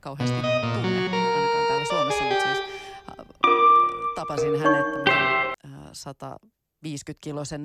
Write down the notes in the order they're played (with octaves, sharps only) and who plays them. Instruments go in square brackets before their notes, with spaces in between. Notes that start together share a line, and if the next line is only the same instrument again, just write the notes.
[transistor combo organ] B2
D#5
A#2
F#3
A#4
D5
G#4
G4
[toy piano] F4 A#4 [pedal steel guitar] D6
[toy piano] A#4
D#4 C#5 C#6
[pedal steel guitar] G4 C5 E5